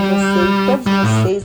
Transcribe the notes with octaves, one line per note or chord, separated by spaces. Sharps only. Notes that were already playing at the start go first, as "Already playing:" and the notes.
Already playing: G3
G3
A2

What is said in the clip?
vocês, todos vocês,